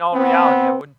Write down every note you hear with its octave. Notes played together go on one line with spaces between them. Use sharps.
B3 C4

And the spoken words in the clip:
all reality, I wouldn't